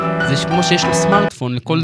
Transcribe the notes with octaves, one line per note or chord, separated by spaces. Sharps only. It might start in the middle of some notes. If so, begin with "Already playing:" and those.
Already playing: F#2 E3 G3 D6 E6
F#6
G5
F#2 E3 B3 B5
F#6